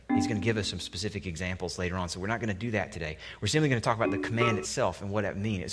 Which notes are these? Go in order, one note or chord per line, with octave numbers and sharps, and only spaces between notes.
B3 D4
D4 F#4
F#4 A4